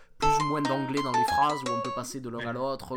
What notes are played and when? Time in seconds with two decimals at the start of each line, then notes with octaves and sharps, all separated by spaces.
0.22 A4
0.40 C6
0.65 D#4
0.97 C6
1.14 A4
1.28 G#5
1.49 B5
1.66 C#5
1.84 C#5